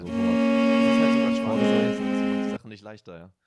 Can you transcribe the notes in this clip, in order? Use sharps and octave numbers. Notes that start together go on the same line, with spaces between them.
A#3 C#4
G#3 C4
G#3 C4